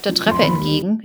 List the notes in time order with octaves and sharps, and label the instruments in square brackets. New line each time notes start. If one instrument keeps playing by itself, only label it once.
[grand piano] F3
F2
C6
D#2 B5
G3